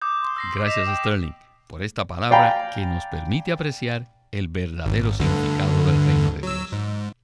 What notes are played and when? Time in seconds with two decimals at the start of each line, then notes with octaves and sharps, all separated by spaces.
0.02 D6 D#6 G6
0.22 C6
0.36 E6 A#6 C7
0.66 D#5 B6 E7 F7
0.86 G5
2.31 D5 F5 G5 G#5 A#5 B5
4.86 G#1
5.19 D2 G2 D3
6.43 F#3 E6
6.72 G#2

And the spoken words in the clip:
Gracias Sterling por esta palabra que nos permite apreciar el verdadero significado del reino de Dios.